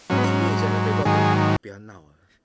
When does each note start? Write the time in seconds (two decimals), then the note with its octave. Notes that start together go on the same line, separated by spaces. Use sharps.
0.10 G#2 F#3 C#4
0.18 B3
0.24 C#4
1.05 G#2 D#3 F#3 G#4